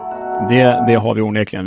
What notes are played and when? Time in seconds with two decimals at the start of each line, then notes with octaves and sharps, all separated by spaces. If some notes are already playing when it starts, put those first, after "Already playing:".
Already playing: F#3 A3 E4
0.11 B2 F#4
0.31 F#3 A3
0.52 B2
0.72 F#3 A3